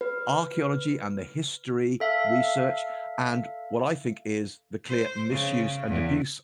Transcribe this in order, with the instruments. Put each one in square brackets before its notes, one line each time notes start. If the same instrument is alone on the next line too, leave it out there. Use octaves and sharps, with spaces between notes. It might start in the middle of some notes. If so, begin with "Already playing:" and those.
[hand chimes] B4
[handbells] A4 E5 F5
[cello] C5
C#3
E2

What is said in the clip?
archaeology and the history research and what I think is the clear misuse and abuse